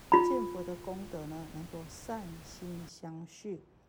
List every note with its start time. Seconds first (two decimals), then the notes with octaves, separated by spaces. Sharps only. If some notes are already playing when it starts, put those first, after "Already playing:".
0.12 F4 B5